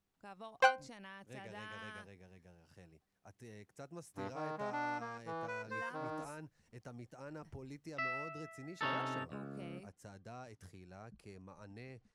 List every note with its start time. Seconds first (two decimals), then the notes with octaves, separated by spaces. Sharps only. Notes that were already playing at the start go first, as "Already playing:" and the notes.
0.62 C5 G5 F#6
4.17 G2
4.35 D#3
4.58 G#3
4.73 D4
5.00 A#3
5.26 E3
5.48 B4
5.70 C5
5.93 D#3
7.98 E5
8.81 C3 C#4 D#4 A4
9.32 C#2